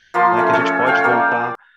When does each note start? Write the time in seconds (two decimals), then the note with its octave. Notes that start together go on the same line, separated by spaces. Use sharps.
0.14 F3 A#3 A5 C6
0.37 A3 C#4
0.53 A3 C#4 A4
0.86 C#5 F5 G5
1.04 A#3 D5